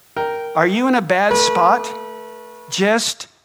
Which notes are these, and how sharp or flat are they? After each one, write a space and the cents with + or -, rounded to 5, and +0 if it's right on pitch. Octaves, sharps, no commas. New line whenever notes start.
A#4 +0 G5 -10
A3 +0 B4 -30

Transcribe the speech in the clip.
Are you in a bad spot? Just